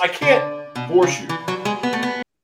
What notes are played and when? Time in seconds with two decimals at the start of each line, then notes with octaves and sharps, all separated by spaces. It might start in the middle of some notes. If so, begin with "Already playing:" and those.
0.22 D3
0.75 B2
1.02 C#3
1.29 E3
1.48 F#3
1.65 G#3
1.83 B3
1.93 A3
2.03 B3